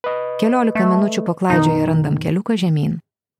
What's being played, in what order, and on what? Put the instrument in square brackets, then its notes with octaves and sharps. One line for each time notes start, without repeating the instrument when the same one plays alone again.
[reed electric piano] B4 D#5
[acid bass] A3
[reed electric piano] F#2 B2 D#3 [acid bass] D#4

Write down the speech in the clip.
Keliolika minučių paklaidžioje randam keliuką žemyn.